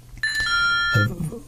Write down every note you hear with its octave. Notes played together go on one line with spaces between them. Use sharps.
A6
F6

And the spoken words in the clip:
Eh,